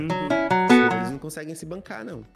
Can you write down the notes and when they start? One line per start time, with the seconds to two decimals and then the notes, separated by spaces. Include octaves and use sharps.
0.10 F#3
0.30 C#4 E4
0.50 F#3
0.69 B3 F#4 A4
0.91 F#3